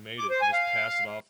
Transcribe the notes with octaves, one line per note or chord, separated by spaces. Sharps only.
D6
C5
G#5
F5